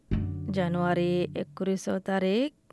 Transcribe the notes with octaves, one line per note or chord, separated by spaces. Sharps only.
F#2 D3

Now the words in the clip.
জানুয়ারি একত্রিশ তারিখ